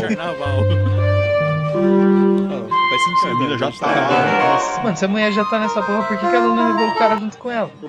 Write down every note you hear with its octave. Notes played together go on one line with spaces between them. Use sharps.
C5
G2
D5
D#3
G3 F4
C6
D#3 E3 F#3 A3 A#3 C#4
D#2 B3 D4
D3 F#3 G4 A#4
F4 A#4 C5 C#5 D#5 F#5
C6
D#6
A#4
C5
E5
F4
E4
A#5
A4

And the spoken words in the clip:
Carnaval. Ó, faz sentido. a mina né? já A gente tá lá, velho. Como assim? Mano, se a mulher já tá nessa porra, por que, que ela não levou o cara junto com ela?